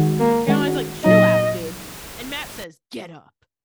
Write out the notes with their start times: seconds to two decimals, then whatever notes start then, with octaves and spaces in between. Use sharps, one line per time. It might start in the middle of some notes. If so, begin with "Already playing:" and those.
Already playing: D#3 G#3 F#4
0.19 A#3
0.48 D#3 G#3 C#4 F#4
1.04 A#2 F#3 D#4 D#5